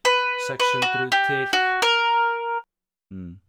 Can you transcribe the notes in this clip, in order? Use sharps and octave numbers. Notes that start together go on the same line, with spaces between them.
B4
B4
F#4
G4
F#4
A#4